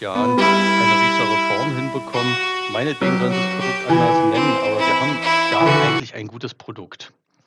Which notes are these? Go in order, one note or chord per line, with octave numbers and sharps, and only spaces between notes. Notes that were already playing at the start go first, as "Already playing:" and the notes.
B3
G3 E4
F#4
F#3 G4
F#4
G4
E3 E4
C4
E4
E4
E3
D3 F#4